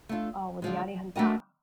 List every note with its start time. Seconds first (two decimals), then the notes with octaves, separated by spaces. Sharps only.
0.09 A3 D4 F4
0.62 D3 F3 G#3
1.16 A3 D4 F#4 A#4 D#5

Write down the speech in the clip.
呃，我的压力很大。